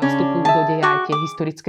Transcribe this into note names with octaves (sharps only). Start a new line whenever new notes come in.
C#3 C#4 D4
G#4 E5 A5
F#4 C#6 D6
D6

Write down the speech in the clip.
a vstupujú do deja aj tie historické